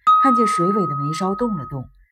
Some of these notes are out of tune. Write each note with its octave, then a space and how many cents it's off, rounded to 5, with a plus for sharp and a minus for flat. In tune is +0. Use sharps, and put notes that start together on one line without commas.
D#6 +25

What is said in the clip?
看见水尾的眉梢动了动。